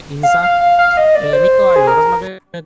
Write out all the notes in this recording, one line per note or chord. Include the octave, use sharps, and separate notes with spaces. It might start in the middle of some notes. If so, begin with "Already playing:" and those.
F5
F5
F5
F5
D#5
D5
C5
G#4
A#4